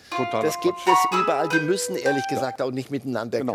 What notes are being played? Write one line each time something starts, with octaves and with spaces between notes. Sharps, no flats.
F4
F#5 A#5 B5 C#6
G#4 B5 E6
B4 G6
G5